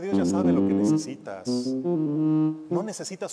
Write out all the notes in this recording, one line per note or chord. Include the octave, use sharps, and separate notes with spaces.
G2
F2
G2
F2
G2
G2
G#2
D#3
B2
C3
F3
D#3
D3
D#3
F3